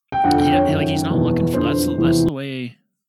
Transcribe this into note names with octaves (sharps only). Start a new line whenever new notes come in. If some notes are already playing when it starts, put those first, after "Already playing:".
G5
F2 D3 F#5
G5
C#5
F#2 D#3
E2 B2
F2 D3 C5
E2 C3 E3